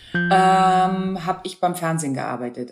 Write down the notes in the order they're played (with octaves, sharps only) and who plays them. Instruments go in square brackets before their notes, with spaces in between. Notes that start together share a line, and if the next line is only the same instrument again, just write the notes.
[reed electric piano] F3 G6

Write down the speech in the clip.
Ähm, habe ich beim Fernsehen gearbeitet.